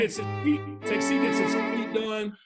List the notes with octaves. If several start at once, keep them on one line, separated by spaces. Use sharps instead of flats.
G#2 G4
G3 A#3 C#4 E4 A4